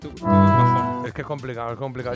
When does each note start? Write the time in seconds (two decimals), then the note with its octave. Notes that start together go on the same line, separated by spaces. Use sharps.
0.23 G2 E4
0.55 B2